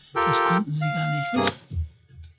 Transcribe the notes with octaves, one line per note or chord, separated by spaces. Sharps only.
F4 G4 A4 A#4 G5
F5
G2 C3 A#3 G#4 D#6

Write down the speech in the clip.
Das konnten Sie gar nicht wissen.